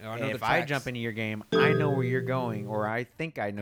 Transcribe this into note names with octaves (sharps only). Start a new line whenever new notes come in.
G2 B2 F3 A3 G4 G#6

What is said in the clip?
I know if the I jump into your game, I know where you're going, or I think I know.